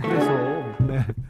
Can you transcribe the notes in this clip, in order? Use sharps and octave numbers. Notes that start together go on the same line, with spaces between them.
A3
F#4
D4
G#4